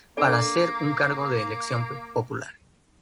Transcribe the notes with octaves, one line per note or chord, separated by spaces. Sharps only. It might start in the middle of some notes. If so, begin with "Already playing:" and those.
A#3 D4 A4 D5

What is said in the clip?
para hacer un cargo de elección popular.